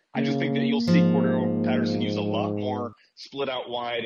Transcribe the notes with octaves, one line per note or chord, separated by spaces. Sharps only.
C#3 A#3
G#2 F3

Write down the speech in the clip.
I just think that you'll see Cordarrelle Patterson use a lot more split out wide